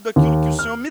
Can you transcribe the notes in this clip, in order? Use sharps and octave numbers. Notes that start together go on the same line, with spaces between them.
D#2
F6